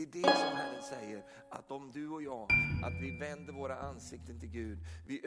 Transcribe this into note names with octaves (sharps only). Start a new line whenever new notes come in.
C#4 G#5
D3 A#3 D7
F2 E3
E2